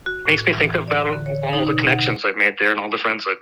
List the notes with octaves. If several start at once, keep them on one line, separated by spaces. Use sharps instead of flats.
F#4
A2
E3
D5
D3
C#5
D#4
B2
F#5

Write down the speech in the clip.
makes me think about all the connections I've made there and all the friends I've